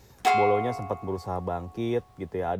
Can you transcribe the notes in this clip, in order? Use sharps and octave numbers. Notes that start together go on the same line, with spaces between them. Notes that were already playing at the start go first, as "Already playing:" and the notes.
F#4 G#4 F5 C6